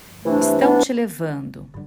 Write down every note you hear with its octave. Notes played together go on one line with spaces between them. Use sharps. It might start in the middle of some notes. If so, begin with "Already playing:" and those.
C3 E3 A3 D4
E3 B3 D4